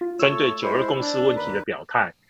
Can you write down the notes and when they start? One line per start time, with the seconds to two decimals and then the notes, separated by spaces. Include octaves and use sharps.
0.01 F4
0.19 A3 C#5 E6
0.63 G#3 E4 C5
1.00 D4
1.36 D#2 A#4 B4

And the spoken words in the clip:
针对九二共识问题的表态，